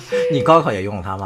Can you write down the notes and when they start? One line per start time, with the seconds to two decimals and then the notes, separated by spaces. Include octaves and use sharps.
0.12 B4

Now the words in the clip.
你高考也用它吗？